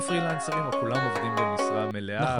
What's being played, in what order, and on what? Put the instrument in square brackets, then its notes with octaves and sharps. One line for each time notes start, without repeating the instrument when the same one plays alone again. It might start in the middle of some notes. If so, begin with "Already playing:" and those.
Already playing: [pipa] C#4
F#4
[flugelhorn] F5
[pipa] C#3
[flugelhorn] D#5
[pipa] G#3
[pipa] C#4 [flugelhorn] C#5
[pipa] F#4
[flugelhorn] A#4
[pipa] C#3
[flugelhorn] G#4
[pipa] G#3
[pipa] C#4 [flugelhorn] F#4